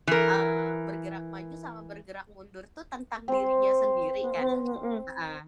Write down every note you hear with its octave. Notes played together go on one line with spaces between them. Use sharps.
E3 A#4
C4 C5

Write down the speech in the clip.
uh, bergerak maju sama bergerak mundur tuh tentang dirinya sendiri kan. Uh, uh, uh.